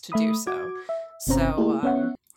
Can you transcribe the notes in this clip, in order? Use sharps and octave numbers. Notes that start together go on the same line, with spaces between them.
A3 E5 B5 D#6
F#4 D6 G#6
E5
G1 C3 C4 C#4 C5 A#5
A3 A#3 E4 G4 G#4 A#4
B3 C#4 C#5 E5 F#5